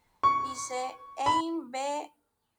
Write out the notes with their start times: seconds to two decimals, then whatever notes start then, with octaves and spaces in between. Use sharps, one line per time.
0.23 C#6
1.26 B5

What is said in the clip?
Dice, Ein be,